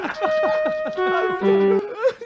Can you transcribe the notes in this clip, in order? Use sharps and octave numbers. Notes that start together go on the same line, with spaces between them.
D#5
F#4
G3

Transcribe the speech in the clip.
Hay muchas cosas.